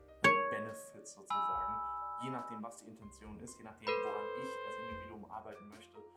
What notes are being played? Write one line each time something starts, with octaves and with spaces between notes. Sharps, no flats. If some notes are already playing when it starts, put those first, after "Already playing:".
C#5
G#5 B5 E6
A4 B4 C5 B5